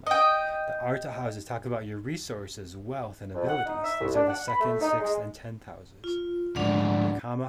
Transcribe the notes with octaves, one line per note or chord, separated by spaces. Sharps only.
D#5 G5
F2
F#5
D#4
E5
C2
D4
F#5
B5
A3
D#4
G#3
F4
D2 G#2 D4 D5 F#5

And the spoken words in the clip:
life. The Artha houses talk about your resources, wealth, and abilities. These are the second, sixth, and tenth houses. The Kama